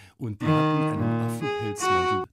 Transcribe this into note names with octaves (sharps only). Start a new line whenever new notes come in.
D#3
A#2
G#4
F#4